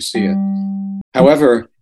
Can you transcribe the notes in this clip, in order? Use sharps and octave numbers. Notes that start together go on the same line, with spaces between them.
G3